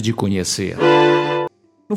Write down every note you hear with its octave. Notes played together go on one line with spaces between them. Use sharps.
D3 F4 B4 A5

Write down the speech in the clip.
de conhecer. No